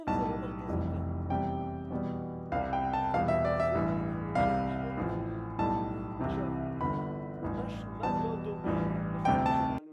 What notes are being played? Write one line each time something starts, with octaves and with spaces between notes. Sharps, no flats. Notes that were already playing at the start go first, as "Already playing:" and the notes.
B1 A2 G3 A5
F1 F2 E3 G3
E2 C3 G3 G5
E2 B2 G3
C2 C3 G3 F5
G5
A5
E1 E2 B2 G3 F5
E5
D5
E5
A1 G2 E3
C2 C3 G3 F5
A1 A2 F3
B1 A2 G3 A5
C2 C3 E3
G1 G2 D3 B5
A1 G2 E3
E2 B2 G3 A5
A1 G2 E3 G3
D2 C3 G3 G5
A5